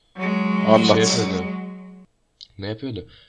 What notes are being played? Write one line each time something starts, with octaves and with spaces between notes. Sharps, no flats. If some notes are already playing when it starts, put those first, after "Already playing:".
F#3 G#3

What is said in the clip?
Anlat. Şey yapıyordu. Ne yapıyordu?